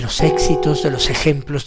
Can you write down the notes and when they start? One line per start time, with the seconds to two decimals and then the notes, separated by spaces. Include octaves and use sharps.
0.19 F4 F#4 G#4 B4 G5 G#5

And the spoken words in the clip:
los éxitos, de los ejemplos